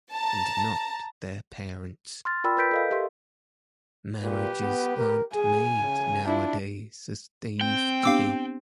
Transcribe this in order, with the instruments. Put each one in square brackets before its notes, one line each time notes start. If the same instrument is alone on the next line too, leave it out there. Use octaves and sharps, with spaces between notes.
[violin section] A5 A#5
[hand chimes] C6 F6 A6
F4 A#4 D5 G5 B5 E6
A#4 B4 G6 B6 D7
A4 D#5 F5
G4 A#4 E5 C6
[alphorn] A#2 [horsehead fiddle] G4 B4
[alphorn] B3
A#4
[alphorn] G#4 [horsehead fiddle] G#5
[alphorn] C#3
[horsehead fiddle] D4 E4 [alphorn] F4
[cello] C4 [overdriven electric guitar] G5
[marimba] B3 D4 G4 [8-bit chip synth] F5 D6 E6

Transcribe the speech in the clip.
and not their parents. Marriages aren't made nowadays as they used to be,